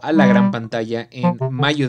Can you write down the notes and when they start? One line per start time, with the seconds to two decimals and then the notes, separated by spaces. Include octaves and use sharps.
0.15 G3
1.23 F3
1.41 C3
1.58 D3